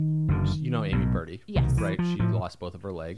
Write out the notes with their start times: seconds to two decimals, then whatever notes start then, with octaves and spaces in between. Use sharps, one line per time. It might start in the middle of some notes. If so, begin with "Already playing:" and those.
Already playing: D#3
0.28 F#1 F#2 D3
0.92 B1 A2
1.56 C2 B2 D#3
1.77 E3
1.99 F3
2.20 A2 F3